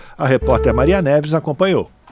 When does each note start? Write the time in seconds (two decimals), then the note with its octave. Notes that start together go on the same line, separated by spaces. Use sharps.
0.42 C#2 A4